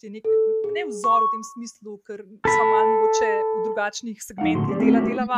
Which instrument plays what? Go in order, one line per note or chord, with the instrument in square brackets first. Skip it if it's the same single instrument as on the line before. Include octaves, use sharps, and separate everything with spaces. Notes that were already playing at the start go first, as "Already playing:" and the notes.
[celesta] A4
G#4
C#6
[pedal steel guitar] A4 B5
[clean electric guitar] F2 D#4 F5 F#5
A2 D3 F#4 G#4 C6
C#4 G4 G#4 D5
A3 C4 E4 G4 G#4 A#4
C#4 E4 F#4 G4 A#4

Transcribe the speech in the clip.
ti je nek ne vzor v tem smislu, ker smo malo mogoče v drugačnih segmentih dela delava,